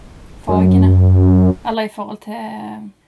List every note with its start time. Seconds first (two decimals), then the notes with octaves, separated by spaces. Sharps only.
0.49 F#2